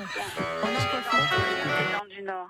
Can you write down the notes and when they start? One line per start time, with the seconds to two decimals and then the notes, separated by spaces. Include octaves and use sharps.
0.35 E2
0.63 G3 G#4
1.10 E5
1.30 F2 A2 F#4
1.69 D#3 E3 F#3 D4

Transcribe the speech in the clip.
On en profite. On peut l'écouter. Les gens du Nord.